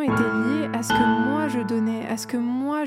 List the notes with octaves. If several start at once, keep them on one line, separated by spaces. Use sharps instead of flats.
A2 C#6 F6
A2 A5 F#6 G7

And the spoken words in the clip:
était lié à ce que moi je donnais, à ce que moi